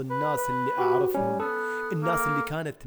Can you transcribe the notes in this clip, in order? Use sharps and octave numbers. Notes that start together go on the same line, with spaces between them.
B4
B4
F#4 G4
G3 C#4
B3 A4
A#3